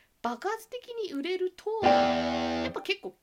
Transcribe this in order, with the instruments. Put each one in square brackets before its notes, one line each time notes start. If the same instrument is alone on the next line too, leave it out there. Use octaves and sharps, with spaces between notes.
[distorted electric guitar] E2 [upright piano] D5 G5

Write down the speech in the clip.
爆発的に売れるとやっぱ結構